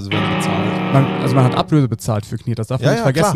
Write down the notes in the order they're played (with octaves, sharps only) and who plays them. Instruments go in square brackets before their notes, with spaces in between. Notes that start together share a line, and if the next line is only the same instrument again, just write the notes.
[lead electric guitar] A#2 D#3 [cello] F#3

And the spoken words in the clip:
sie werden bezahlt. Man, also man hat Ablöse bezahlt für Knie, das darf man Ja, nicht ja, vergessen